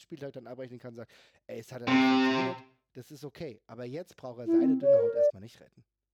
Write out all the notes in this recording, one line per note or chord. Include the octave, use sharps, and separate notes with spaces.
C3 C4
E4
C4
C#5
A#4
D5